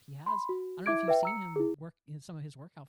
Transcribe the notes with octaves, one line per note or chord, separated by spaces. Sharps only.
B5 C6
F#4
E4 E5 D6 G#6 D7
B4 E5 G5
A#5 E6 C#7
E4 G#4